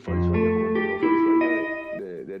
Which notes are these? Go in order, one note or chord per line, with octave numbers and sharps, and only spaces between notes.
F2
A3
G4
E4
D#5